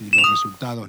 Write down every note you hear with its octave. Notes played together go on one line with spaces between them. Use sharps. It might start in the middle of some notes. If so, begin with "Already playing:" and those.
E7
F7
D#6